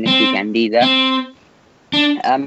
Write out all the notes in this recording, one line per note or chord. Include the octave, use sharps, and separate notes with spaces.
C4
C4
D4